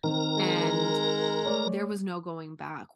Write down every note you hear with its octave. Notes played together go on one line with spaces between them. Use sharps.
D#3 C4 A#4 A#5
G#3
A3 C#5 D5